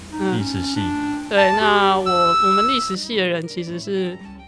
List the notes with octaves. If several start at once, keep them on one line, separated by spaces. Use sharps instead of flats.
D#4
C#4
D4
A5
G4
E6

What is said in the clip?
历史系。嗯对，那我我们历史系的人其实是